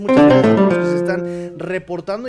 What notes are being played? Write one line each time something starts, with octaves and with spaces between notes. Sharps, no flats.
C4
D3 D4
C3 C4
A2 A3
G3
F3